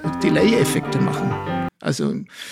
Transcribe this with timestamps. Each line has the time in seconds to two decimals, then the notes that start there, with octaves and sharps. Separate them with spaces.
0.04 F2
0.20 D#3 G3
0.35 F2
0.52 D#3 G3
0.67 D3
0.83 G3 A#3 F4
0.99 D3
1.15 G3 A#3 F4
1.31 G2
1.46 F3 C4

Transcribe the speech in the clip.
Delay-Effekte machen. Also